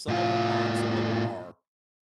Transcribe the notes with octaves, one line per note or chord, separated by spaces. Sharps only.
A2 F4